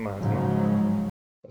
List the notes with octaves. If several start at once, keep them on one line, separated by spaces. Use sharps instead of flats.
G#2 C#3 F3 F#3 G#3